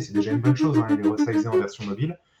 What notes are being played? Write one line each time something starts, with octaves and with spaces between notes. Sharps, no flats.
D#4
D4
D4
D#4
D#4
D4
D#4
D4
D#4
F#4